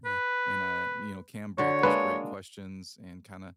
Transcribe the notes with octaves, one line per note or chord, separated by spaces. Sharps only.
B4
D3 F#4 C#5
G#3 A#3 D4 B4